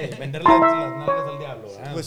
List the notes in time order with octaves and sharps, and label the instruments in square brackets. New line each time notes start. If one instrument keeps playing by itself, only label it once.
[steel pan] E4 A5 [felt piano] A#5 C6
[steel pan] E5
C#5